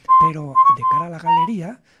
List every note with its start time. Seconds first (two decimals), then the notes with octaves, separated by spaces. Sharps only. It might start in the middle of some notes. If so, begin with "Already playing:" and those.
0.09 C6
0.55 C6
0.64 C#6
0.82 C6
1.26 A#5
1.37 B5